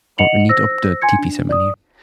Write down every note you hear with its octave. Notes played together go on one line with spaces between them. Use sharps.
D#5 F#5 C#7 F7 F#7
C5 E6 A#6
G#5 C6 G#6 C#7
D4
D5 D#6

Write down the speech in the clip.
O- niet op de typische manier.